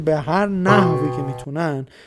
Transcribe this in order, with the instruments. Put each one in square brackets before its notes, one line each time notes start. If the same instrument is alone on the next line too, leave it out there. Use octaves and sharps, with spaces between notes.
[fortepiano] B2 G5 C6 C#6